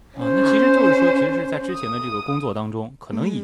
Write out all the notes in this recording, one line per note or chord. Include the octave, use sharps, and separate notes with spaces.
C#4 C5
D#6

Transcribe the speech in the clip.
啊，那其实就是说，其实是在之前的这个工作当中，可能已嗯。